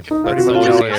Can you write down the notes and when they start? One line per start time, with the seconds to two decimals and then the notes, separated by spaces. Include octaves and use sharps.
0.11 D#4
0.24 F4
0.38 C3 F#4
0.55 F4
0.65 F#4